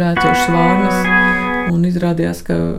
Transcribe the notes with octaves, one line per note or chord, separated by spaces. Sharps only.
B3 F#4 F#5
B3
F#3
B3 G#4 G#5
B3